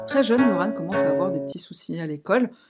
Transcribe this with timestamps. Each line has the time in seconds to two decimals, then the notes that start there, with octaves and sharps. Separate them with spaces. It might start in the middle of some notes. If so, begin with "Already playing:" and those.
Already playing: A2 F#3 A3
0.10 D4
0.37 A2 F#3 A3 C#4
0.92 C#3 F#3 A3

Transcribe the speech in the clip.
Très jeune, Yoran commence à avoir des petits soucis à l'école.